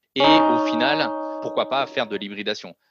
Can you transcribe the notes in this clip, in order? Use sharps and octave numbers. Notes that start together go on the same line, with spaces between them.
C#4 D#4